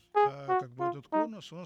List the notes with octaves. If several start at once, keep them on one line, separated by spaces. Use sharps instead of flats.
G#4
F#4
F4
D#4